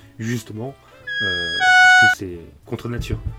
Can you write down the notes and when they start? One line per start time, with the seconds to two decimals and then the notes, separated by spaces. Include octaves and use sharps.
1.08 G#6
1.60 F#5